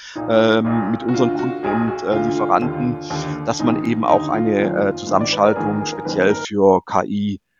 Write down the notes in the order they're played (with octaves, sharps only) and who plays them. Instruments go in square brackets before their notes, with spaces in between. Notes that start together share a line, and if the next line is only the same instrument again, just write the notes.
[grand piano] B1 A#2 D#4
B1 A#2
F#4
D2 D3 F4
F#4
B1 B2 G#4
F#4
D2 D3 F4
D#2 D3
D#2 D3
A#1 G#2 D#3 D#4
D#2 D3 D#4
F4
F#1 F#2 D#3
G#1 G#2 D#3
D5
B4
A#4
A#1 G#2 D#3 G#4
A#4
G#4
A#4
F#1 F#2 D#3 B4
A#4